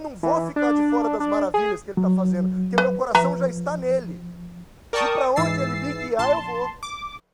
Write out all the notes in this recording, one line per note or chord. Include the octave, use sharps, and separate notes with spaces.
E3
D4
D4
G#4
F#3
B4
F3 B4 E5 A#5
A#4 D5 G5 A5 C#6 D#6
G#2 E3 E6 A6 C7
A#1 A5 C6
D6